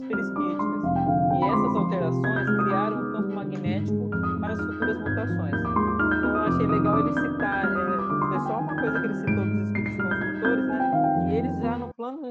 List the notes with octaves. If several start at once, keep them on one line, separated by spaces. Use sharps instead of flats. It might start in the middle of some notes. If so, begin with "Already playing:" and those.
Already playing: C4
G3 F6
D4 D6
G#3 C6
F1 F5
G5
D3 F5
F5
C4 G5
B5
D6
G#3 C6
B5
F3 C6
C3
B3 G#6
G6
G#3 F6
D#6
D#4 D6
B3
G3
D3
G#2
G#3
F2 F6
D#6
G#3
G6
D#4 F6
B3 G6
G#1 G#6
F3
D#2 G6
D6
G#3 C6
D6
D#4 F6
G6
B3 F6
D#6
F1 D6
D#3 D#6
D#6
D4 D6
B3 G6
B3 G#6
G6
G3 F6
D#6
G3 D#6
D6
D3 D6
C6
B3 G#5
G5
D#3 G#5
G#6
C4 G6
F6
G6
G3
G#2 D7
G#3
B1 C7
C7
G3 F6
G6
D#4 G#6
C4 G6
B3 G#5
G5
D#3 F5
G5
F2
B3
B3